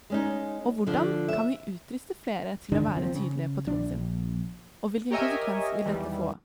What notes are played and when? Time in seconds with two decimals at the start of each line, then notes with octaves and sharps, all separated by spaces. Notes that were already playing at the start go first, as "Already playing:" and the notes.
0.10 G#3 C#4 D#4
0.87 D3 F3
1.28 E5
2.72 G2 D3 D#3 D4
2.95 F#1 D#2 F3 C4
3.14 C#3
3.67 A#1 D4
3.91 A#1
5.11 G4 A#4 C#5 D#5 E5 G#5
5.85 E2 D#3 E3 G3